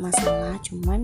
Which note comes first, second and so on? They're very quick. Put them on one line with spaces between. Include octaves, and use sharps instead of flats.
F#5 F5 A4 D5